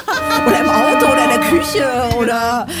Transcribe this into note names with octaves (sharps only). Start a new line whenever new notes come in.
D4 D#5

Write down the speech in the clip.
Oder im Auto oder in der Küche oder.